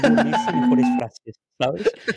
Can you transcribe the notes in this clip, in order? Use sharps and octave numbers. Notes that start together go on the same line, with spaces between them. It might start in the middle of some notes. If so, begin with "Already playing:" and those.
A#3
A5
B3
G5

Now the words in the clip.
Messi mejores frases, ¿sabes?